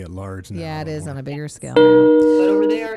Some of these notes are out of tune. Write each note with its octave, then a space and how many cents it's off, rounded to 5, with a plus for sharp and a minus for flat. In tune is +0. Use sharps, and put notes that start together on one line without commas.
D#4 -25 A#4 +40